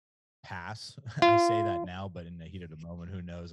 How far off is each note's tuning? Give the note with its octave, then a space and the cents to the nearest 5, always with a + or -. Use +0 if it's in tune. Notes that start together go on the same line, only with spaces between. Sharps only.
F4 -30